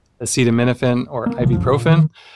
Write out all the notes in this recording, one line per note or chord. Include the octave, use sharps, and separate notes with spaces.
A#3
A#1 C3 D#3 F3
C2 F#2 F3
A#2
D#3